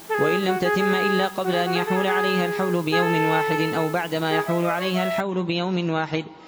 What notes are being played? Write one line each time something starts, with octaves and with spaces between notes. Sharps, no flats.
A4
G#4
F#4
G#4
G#4
F#4
G#4
F#4
G#4
A4
G#4
G#4
G#4
A4
G#4
E5
D#5
C#5
E5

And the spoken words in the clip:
وإن لم تتم إلا قبل أن يحول عليها الحول بيوم واحد أو بعدما يحول عليها الحول بيوم واحد